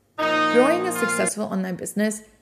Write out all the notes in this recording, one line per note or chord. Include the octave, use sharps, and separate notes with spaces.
A#2 F3 D#4
F4